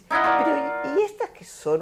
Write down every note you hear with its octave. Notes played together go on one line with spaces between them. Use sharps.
D#4 E4 D#5 F#5
F4 A#4 D5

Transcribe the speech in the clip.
pero ¿y, estas que son?